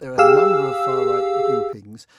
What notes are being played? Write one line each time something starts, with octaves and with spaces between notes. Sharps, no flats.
G4 G#4 F5 E6